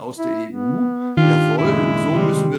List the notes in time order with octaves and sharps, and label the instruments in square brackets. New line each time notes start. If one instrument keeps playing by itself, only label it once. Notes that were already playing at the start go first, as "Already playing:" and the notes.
[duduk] E4
B3
[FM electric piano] D#3 [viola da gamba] D4 G4 [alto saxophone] F4
[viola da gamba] F#2 A#2 C#3 [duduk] G#3 [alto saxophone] E4
[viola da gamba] C3 G3 [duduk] G#3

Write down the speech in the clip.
aus der EU. Jawohl, so müssen wir